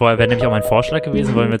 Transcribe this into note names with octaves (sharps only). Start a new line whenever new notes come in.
B4
D#5
D#5
B4
G#3
G#3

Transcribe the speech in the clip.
wäre nämlich auch mein Vorschlag gewesen. Wollen wir